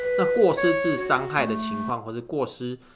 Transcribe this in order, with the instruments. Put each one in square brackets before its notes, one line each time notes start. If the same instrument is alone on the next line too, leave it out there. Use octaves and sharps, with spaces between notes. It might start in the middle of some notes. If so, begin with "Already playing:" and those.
Already playing: [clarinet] B4
C#5
F#4
A3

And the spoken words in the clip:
那过失致伤害的情况或是过失